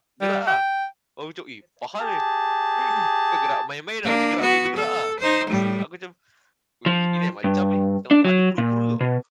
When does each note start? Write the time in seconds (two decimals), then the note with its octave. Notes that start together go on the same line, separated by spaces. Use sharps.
0.21 G3
0.47 G5
2.00 G4 G#4 A5
4.04 A#3 D4
4.40 B3 F#4
4.76 A4
5.20 D#4 C5
5.50 A2 G3
6.86 F3
7.44 G2
8.11 D4
8.25 F#3
8.58 A#2
9.01 B2